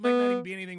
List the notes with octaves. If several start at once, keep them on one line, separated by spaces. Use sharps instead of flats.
B3